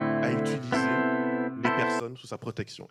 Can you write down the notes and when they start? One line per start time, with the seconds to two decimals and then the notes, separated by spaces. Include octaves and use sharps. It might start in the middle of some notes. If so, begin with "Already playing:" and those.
Already playing: A2 D3 A3 C4 E4
0.72 C3 B3 E4 A4 C5
1.65 B3 E4 A4 C5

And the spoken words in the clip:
à utiliser les personnes sous sa protection.